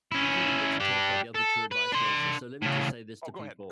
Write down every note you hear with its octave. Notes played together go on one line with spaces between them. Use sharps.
C#4 E4
D4 G4
A4
B4
D4 C6
A2 C#3